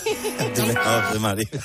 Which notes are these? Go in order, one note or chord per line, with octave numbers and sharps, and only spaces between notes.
B3 D4
G3 B3 F5 F#5 C#6